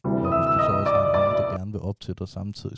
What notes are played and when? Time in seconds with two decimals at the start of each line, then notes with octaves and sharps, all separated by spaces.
0.04 D2 C3 E3 G3
0.24 D#6
0.31 E5 E6
0.47 E6
0.58 D#5 D#6
0.86 D5 D6
1.14 D5 D6